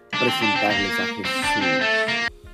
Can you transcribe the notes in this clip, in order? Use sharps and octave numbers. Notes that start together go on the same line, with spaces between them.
D4
C4
D4
C4
A#3
C4
D4
C4
A3
A#3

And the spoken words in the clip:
presentarles a Jesús.